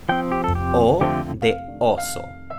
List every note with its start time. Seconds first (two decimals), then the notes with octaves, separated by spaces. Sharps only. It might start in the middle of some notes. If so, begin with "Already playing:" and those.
0.09 F3 C4 G5
0.32 G4
0.44 A4
0.55 G4
1.01 D3 F3 A3 C4 G4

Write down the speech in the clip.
O de osso.